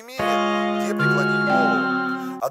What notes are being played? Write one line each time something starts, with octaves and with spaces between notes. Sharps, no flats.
G#3 F4 C#5 D#5 F5
D3 F#4 F6
F#3 C4 D5 G5